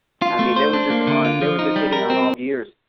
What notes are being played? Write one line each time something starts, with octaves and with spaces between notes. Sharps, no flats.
F4
A3
C5
D4
A#3
D3
F4
F3
D#4
G3
A#4
C4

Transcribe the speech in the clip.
I mean, they were just on. They were just hitting on all gears.